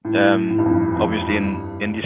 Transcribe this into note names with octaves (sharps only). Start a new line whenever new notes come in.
A2
A2
G2
F2
F2
G2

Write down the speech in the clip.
um, obviously in in the